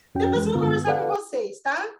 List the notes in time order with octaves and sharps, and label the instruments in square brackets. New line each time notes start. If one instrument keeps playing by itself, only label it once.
[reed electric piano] F2 C#4 F#4 G5
E3 G#3
G2 D3 B3 F4
A4 B4 D5 F5 F#5